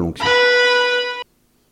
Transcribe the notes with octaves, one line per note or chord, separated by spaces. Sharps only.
B4 B5